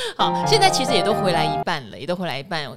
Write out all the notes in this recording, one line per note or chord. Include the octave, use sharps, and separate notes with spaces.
F3 G5 A#5
D3 F5 G#5
F3 D#5 G5
G3 D5 F5
D#2 D#5 G5
G3 F5 G#5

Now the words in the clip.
好，现在其实也都回来一半了，也都回来一半。